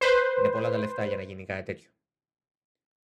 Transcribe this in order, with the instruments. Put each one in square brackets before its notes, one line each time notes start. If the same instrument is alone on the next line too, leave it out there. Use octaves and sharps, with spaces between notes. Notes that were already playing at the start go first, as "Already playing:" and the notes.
[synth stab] B4 C5